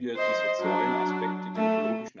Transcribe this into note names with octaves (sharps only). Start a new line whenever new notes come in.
C5 D#5
F#3 D4
A3